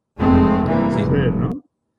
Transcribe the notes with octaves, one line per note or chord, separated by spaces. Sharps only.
F1 E2 G#2 G#3 A3 C4
G2 C3 E3 G3 A#3
F1